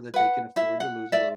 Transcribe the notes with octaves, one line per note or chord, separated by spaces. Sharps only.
B4 F#5
E4 E5
F#5
D5 E5